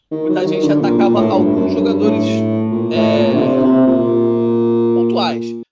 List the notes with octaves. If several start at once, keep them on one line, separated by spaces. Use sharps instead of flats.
D#3
F#3
F#3
D#3
D3
A#2
A#2
A2
G2
F#2
G2
A2
A#2
A2
A#2
D3
C3
C3
A#2